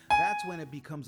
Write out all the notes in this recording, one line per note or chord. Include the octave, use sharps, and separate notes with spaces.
G#5